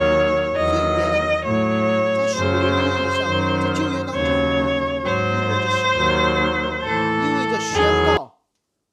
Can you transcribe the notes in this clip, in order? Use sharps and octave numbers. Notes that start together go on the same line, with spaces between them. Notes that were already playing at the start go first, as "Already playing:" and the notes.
Already playing: D#2 D#3 F#3 C#5
E2 D#3 F#3 D#5
A2 F#3 C#5
F#2 C#3 F#3 C5
F#2 D#3 F#3
D#2 C#3 F#3 C#5
G#2 F#3 C5
D#2 D#3 F#3
A2 E3 A4
E2 D#3 F#3 G#4